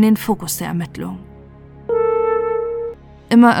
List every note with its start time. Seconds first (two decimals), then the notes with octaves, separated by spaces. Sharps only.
1.89 A4 A#4